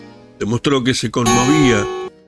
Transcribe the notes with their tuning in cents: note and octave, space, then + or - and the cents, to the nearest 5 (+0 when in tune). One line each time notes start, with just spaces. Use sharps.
F#4 +0 A4 -45 G5 +0